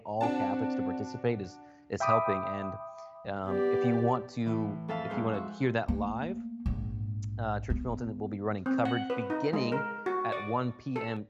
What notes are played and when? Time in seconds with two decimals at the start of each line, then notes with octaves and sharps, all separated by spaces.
0.21 C4 D4 F#4 A5
2.00 E5 G5 B5 D6 D#6
3.47 B3 G4 D5
4.46 A2 E3
4.88 F2 A4 E5 F5 A5
5.10 G#2 C5
5.33 F#4 E6
5.88 A3 A#3
6.66 A#1 G#2
7.70 B3
8.66 C4
8.85 F#5
9.10 B4
9.30 D#4
9.53 G#3
9.72 A#4
10.06 F#4
10.32 D5
10.96 A4